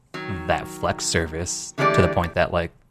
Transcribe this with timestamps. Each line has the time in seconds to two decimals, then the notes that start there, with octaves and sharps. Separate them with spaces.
0.14 D#3 F#3
1.78 D3 E3 G#3 A3 G4 D5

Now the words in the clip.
that flex service to the point that like